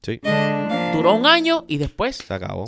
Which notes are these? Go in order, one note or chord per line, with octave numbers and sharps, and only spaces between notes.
D3 G#3 D4 D#5
F3 A#3 D4 F5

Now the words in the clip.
Sí. Duró un año y después Se acabó.